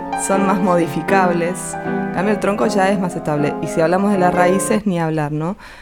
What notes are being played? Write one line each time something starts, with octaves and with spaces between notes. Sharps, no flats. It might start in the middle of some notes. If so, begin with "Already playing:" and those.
Already playing: F3 A3 C#4 A5 A#5
G5
F3 A3 C#4
E3 G3 B3
G5
E3 G3 B3 F#5
C#5
F3 G#3 C4 D#5
E5
F#5
F3 G#3 C4 F5
D#5
D3 F3 G#3 C#5
C5
C#5